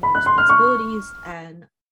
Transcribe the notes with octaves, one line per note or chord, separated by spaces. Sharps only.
B5
F#6
C6
F6
C#6